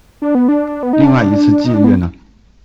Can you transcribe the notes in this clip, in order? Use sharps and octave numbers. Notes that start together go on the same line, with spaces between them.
D4
B3
D4
B3
D#4
D4
D#4
D4
B3